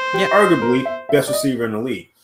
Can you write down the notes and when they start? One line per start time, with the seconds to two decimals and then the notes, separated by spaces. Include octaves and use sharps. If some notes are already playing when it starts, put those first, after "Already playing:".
Already playing: C5
0.14 G4
0.62 A#4
0.85 E5
1.09 E5
1.28 D5
1.33 D#5